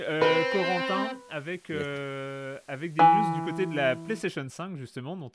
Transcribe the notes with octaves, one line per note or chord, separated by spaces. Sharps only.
C4 B4
E3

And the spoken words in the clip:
Euh, Corentin, avec, euh, avec des news du côté de la PlayStation 5, justement, dont